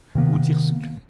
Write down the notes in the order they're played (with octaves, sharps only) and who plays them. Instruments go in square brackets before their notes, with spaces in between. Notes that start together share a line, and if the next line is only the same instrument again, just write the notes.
[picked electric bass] C3 D#3 A#3 B3